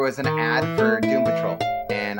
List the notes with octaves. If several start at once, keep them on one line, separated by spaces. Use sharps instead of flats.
D#3
E3
A3
E4
E3
F5
B4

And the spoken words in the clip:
was an ad for Doom Patrol, and,